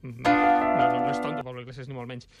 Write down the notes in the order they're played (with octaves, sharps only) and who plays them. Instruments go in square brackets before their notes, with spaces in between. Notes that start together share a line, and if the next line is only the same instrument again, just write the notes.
[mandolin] B3 D4 F4 [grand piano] F5
[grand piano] F5
E5
F5